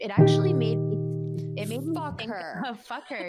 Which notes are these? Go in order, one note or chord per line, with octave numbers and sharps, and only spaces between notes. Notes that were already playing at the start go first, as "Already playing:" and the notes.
A#2 D#3 D#4 G4